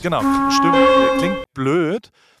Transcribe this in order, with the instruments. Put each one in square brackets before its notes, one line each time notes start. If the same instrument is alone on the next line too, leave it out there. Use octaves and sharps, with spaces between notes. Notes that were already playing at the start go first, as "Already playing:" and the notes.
[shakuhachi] C#4
[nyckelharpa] C5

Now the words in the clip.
Genau, stimmt, äh, klingt blöd,